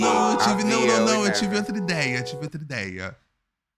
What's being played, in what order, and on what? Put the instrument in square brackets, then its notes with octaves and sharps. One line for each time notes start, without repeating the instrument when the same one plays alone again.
[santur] F#3 G#4 B4 C#5